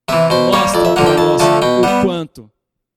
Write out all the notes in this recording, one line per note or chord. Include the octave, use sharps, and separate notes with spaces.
C3 E3 E5
B2 C5
G3 A#3 C#5
F2 D5
E5
D3 F3 A#3 F#5
G5
F2 A5
D3 F3 A3 A5
B2 G5
G3 B3 F#5